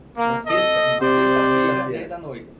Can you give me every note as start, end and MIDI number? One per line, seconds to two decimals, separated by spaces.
0.17 0.38 58
0.46 0.96 69
0.46 0.96 75
1.02 1.92 48
1.02 1.87 67
1.02 1.87 72
1.02 1.87 74